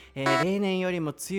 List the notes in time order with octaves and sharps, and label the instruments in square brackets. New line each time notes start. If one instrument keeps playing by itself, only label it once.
[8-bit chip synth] E4 F#4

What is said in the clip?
えー例年よりも梅